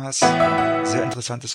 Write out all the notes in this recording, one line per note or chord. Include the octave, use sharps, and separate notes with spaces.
A2 E3 B3 E4 F#5
E5
F#5